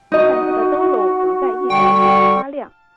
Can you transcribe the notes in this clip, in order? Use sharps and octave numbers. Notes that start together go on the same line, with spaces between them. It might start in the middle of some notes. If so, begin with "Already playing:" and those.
D#4 F#4 D#5
D3 G3 G5 C#6